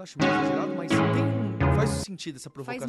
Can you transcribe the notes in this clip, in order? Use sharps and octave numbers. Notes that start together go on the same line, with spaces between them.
D#3 G#3 C#4 F#4
A2 E3 G#3 C#4 E4
E2 C#3 F3 G#3